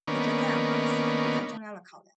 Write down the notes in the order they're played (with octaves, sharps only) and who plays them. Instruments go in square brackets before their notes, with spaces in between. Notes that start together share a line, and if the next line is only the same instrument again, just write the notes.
[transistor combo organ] D#3 A#3 B3 C#4 D4